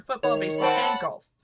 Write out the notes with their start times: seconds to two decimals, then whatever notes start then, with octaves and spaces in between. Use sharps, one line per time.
0.23 D#3 C#5
0.61 C4 F#5 A5 B5